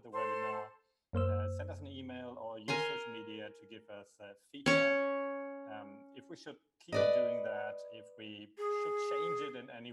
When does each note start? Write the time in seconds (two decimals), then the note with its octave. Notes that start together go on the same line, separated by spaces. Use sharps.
0.13 A4 C5 C6
1.13 F#2 A#3 C5 E6
2.68 A#4 G#5 A#5 C6
4.66 C#4 C#5
6.92 B4 D5 D#5
8.58 G#4